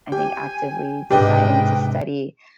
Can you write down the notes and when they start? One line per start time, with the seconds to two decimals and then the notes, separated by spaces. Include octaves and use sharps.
0.12 G4 G5 G#5
1.11 G#2 C3 D4 G4 B4 D#5 G5